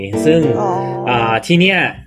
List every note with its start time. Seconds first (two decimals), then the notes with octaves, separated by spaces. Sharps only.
0.13 G2 A#3 E4 A4 E5
0.42 C3 F4 A#4